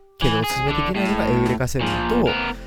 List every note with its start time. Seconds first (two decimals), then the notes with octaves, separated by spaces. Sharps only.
0.22 E3
0.44 G#4
0.68 D3 D4
0.96 A2
1.81 A#2 F3
2.27 B3 A#4